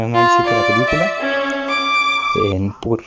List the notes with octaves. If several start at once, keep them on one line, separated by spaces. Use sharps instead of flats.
F4
D5
E5
C#4
D6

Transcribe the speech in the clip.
análisis de la película por